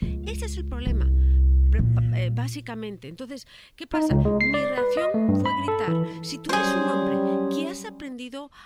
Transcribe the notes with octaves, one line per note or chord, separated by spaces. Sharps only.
C#2
C2
A#2
D#4
C#2
G#3
C7
D5
B4
D#5
A3
G2
B5
A4
E3
F#3 G3 C#4 G#4 C5